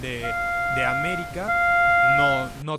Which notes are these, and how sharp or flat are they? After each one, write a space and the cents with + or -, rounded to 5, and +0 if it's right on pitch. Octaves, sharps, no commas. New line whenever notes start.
F5 -5
F5 -5